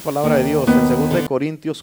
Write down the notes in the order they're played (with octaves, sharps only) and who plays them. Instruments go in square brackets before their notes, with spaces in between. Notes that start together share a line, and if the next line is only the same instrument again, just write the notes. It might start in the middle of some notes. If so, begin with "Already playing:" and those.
[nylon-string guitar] D#2
[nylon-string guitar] D#2 [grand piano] B3
[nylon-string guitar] D3